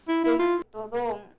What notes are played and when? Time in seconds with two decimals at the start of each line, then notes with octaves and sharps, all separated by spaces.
0.08 E4
0.24 E4
0.39 F4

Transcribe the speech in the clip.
eh, más que todo,